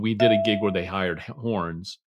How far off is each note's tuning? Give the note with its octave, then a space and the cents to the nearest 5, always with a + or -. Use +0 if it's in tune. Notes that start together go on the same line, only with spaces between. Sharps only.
E5 +10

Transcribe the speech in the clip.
We did a gig where they hired horns.